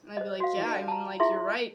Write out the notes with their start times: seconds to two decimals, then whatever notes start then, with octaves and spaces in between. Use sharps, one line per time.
0.17 C5 D#5
0.40 F#4 F5
0.88 A5 A#5
1.20 E4 F4 G#4 E5 C6